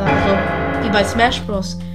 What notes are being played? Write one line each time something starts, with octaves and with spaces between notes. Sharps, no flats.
F1 D2 G2 C#4 G#5 D7